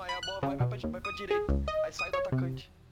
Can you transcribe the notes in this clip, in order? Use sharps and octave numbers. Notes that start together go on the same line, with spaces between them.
B5
F#6
C#3
B2
D#2
D#6
G#4
C#2
D#5
D#6
C#5
C3